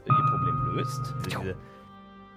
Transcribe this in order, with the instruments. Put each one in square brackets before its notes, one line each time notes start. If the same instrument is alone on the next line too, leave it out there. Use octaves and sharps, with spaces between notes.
[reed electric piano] B2 D3 D#6